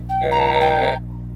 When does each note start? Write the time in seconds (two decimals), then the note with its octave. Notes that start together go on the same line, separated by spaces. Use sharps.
0.09 G5
0.32 A#5
0.39 A5
0.46 A#5
0.61 G5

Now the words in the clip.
É,